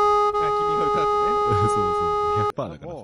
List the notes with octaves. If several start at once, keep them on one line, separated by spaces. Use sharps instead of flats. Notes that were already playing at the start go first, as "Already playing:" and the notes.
Already playing: G#4
G#4